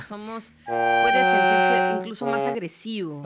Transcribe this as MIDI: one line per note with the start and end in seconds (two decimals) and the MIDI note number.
0.69 1.06 46
0.69 2.00 79
1.14 2.06 54
2.22 2.52 49